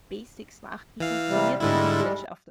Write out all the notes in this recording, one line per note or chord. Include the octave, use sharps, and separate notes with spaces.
E3 F5
C3 G3
G#2 D3 G3 G#3 E4